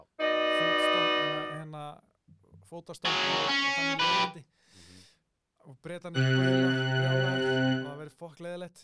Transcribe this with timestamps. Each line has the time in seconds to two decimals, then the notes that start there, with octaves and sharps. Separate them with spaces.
0.20 B2 D#4 D5 D#5
3.05 F#3 G#4
3.48 C#4
3.99 G4 B4
6.14 C3 F#6